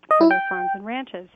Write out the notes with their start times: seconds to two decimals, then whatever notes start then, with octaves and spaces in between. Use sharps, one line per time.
0.11 D#5
0.21 E4
0.31 G5